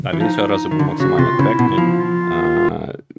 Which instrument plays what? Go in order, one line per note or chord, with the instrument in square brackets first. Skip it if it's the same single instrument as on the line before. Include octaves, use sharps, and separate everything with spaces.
[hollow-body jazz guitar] E3
[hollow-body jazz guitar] F3 [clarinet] D#4
[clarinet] D#4
[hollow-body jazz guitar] D#3
D3
[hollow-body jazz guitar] C#3 [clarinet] F#4
[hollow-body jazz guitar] C3 [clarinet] F4
[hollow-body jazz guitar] C#3 [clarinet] E4
[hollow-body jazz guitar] B2
F3
[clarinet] F4